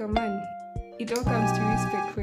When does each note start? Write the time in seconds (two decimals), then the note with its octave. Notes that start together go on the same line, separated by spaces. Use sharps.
0.16 F5
1.27 B1 G4 G#5